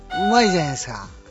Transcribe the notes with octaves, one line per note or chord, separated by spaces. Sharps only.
F#5